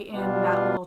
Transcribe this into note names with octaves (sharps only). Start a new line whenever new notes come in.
B2 G3 B3 D4 F4